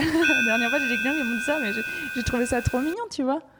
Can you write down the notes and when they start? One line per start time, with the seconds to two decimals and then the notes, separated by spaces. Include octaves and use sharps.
0.22 F#6 G6 D#7 E7